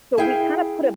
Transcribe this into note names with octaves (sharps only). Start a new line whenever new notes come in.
E4 G#4 F5 G5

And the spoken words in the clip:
So we kind of put a